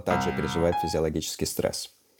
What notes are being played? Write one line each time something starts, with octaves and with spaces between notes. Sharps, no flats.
C2
G#5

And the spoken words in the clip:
также переживает физиологический стресс.